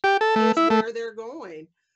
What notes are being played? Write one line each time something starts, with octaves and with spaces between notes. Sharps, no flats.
G4
A4
A3
E4
A3